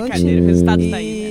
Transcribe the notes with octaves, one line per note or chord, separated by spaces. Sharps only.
F2